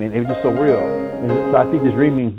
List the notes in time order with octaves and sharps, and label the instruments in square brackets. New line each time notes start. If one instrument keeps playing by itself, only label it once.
[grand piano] F5
C#4 C5 D#5
C#3
F5
G#3
D#5
C#3 A#4 C#5
C#3
C#4
C#3 G#4 C5
C#3
C#3
C#3 G#4
C#3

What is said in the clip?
and it was just so real. And so I think this dream means